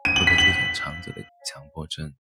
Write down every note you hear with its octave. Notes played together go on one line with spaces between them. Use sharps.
D#7
F#7
B6
F#7